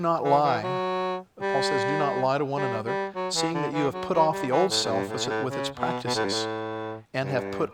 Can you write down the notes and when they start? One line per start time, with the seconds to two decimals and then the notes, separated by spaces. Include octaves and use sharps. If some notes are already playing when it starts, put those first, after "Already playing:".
0.24 E3
0.44 E3
0.63 F#3
1.41 G3
2.58 G3
2.86 G3
3.15 F#3
3.35 E3
3.54 D3
3.73 E3
3.93 F#3
4.12 F#3
4.32 G3
4.51 E3
4.71 A2
4.83 A2
4.90 G2
5.09 A2
5.24 B2
5.29 A2
5.48 C#3
5.77 B2
6.06 B2
6.15 A2
6.25 G2
6.33 A2
7.23 G2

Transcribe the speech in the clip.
not lie. Paul says, Do not lie to one another, seeing that you have put off the old self with its practices, and have put